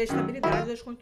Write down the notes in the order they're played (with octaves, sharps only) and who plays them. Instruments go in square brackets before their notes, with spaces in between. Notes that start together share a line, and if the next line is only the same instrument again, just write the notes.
[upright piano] F#2 D#3 F#3
[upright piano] D#3 F#3 [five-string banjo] E4
[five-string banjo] F4